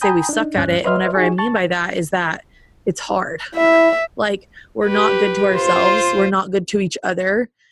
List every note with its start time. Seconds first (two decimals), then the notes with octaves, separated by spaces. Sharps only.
0.01 G5 G#5 A#5 B5 D#6 G6
0.29 D4 D#4
0.55 D2 G2 C#4 F#6
0.84 B4 C#5 D#5 E5 C6 F6
1.14 D#4 F#4 G#4 G#5 C#6
1.38 A5 C#6 A6
3.55 E4 E5
4.86 G4 B4
5.54 F4 C5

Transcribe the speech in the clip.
say we suck at it and whatever I mean by that is that it's hard. like we're not good to ourselves, we're not good to each other.